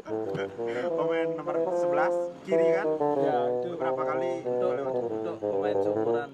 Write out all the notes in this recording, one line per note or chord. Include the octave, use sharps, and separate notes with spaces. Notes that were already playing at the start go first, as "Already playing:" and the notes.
A2
G2
G2
A#2
B2
F3
E3
F3
E3
F#3
F3
E3
D#3
D3
C#3
B2
C3
C3
C3
B2
C#3
C3
B2
A#2
A2
G#2
G2
G#2
G2
G#2
A2
A#2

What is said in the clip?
Pemain nomor 11 kiri kan? ya, itu Beberapa kali untuk melewati. untuk pemain seumuran